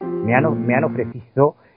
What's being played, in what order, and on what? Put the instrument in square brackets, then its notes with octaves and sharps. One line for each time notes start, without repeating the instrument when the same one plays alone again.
[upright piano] F3 C4 G4
A#2 F3 A3